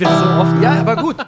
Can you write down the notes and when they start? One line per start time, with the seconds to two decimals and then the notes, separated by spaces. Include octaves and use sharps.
0.05 C3 E3 G3 B3 E4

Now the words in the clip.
wir so oft. Ja, ne? aber gut,